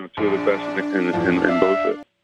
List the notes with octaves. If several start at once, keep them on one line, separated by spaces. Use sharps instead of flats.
A#1 D4
E2 A2 F3
D5 E5 F5